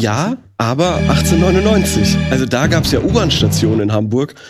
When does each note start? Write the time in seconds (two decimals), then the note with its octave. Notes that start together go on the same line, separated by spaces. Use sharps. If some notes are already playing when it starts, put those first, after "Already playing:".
0.79 D#2 G3 D5 G#5 D6
2.64 F2 B2 D#3 G#3
2.84 D1 C2 G2 C3
3.08 D#2 C3 E3
3.40 G2 D#3 E3 G3